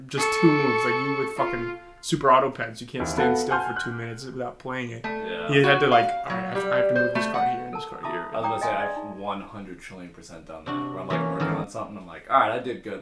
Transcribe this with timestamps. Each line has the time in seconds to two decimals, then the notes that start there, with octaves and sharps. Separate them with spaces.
0.17 A4 C#6
1.37 F4
3.00 D#2 E3
3.17 B3 F#4 A4 B4 F5 F#5
3.51 F#5 G#5 A5 C6 F6 G6
3.76 F#6
5.04 A3
5.64 F#4
5.92 F5
6.30 F#3
6.55 G3
6.95 C5
7.15 A3
7.34 F#5
7.73 A4 A#4 A5
8.03 E4 E5 A5 B5 D6 D#6
8.43 C#5 G5 A#5 D6 D#6
8.61 D#5 E5 G#5 C6 D#6
8.78 G#4 D5 D#5
8.96 D#4
10.66 C3 D4 F#4
11.10 E3 A#3 C#4
11.40 D#3 E3 B3 A4 A#4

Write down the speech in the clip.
Just two moves, like you with fucking Super Auto Pets. You can't stand still for two minutes without playing it. Yeah. He had to like, all right, I have to, I have to move this card here and this card here. I was gonna say I've 100 trillion percent done that. Where I'm like working on something, I'm like, all right, I did good.